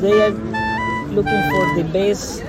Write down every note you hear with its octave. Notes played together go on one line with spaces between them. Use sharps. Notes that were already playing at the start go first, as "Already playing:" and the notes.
Already playing: A2
D5
A5
B5
D3
G5
B5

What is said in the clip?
they are looking for the best